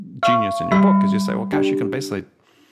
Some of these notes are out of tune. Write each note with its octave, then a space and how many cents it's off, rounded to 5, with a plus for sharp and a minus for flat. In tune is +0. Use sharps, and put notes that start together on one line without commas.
F5 -40 C#6 +0
G3 -10 E5 +0 B5 +25
D4 +0 G4 -15